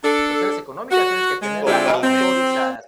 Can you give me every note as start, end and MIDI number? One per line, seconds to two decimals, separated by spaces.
0.03 0.58 62
0.03 0.58 69
0.91 1.35 66
1.42 1.60 56
1.65 1.89 50
1.65 1.89 56
1.65 1.89 60
1.65 1.89 64
1.65 1.89 65
1.65 1.89 74
2.02 2.72 60